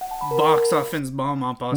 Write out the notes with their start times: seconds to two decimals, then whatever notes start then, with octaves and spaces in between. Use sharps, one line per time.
0.01 F#5
0.11 A5
0.21 B5
0.31 A#4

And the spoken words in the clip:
box office bombs en passant.